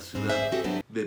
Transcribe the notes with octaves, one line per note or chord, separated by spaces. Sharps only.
G#2 G3 C4
G#4 C5 D5 E5 G#5
C4 F#4 G4 A4
F#3 B3 D4 B4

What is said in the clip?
Ciudad de